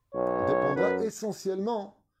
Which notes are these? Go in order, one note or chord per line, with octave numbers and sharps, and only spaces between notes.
B1 C#5
F#2 B4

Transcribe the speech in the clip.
dépendra essentiellement